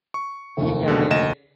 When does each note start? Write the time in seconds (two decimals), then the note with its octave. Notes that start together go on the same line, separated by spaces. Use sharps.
0.14 C#6
0.57 F1 D#2
0.86 B2 D3 G#3
1.11 D2 D#5 E7